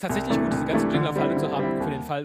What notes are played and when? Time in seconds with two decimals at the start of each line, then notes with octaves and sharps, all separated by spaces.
0.09 C2
0.30 C3 E3 A3 D4
0.51 C2
0.73 C3 E3 A3 D4
0.94 D3
1.16 G3 C4 E4
1.37 D3
1.59 G3 C4 E4
1.80 D#2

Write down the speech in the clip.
tatsächlich gut, diese ganzen Jingle auf Halle zu haben, für den Fall,